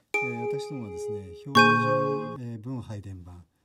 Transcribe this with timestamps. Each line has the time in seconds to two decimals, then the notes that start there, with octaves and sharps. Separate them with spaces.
0.14 G#4 D7
1.55 A#2 G#4 C5 C#6 G6 D#7